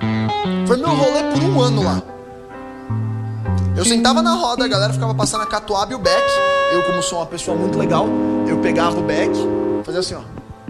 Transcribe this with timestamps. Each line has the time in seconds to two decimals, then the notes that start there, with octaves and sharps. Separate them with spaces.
0.02 A2
0.29 G#4
0.45 F#3
0.87 D3
1.02 D4
1.35 C#3
1.81 F#2
2.90 A2
3.48 F#2
3.85 A#3
4.58 C4
4.74 C3
5.35 D6
6.06 C#5
7.46 G#2 B4
7.71 D#3 A#3
8.06 G#3 B3 D#4
9.16 D#4 F4 G4
9.89 F#4